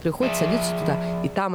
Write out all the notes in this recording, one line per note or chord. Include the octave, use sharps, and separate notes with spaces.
F3 G#4 D5 E5